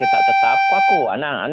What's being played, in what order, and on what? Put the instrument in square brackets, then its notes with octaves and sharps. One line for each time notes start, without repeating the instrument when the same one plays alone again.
[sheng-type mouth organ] G5